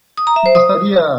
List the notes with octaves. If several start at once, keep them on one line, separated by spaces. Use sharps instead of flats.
D#6
A#5
E5
C5
D#6